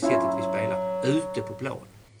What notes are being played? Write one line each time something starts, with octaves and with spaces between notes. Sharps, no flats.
F#3 C#4 E4 F4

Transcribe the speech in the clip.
sättet vi spelar, ute på plan.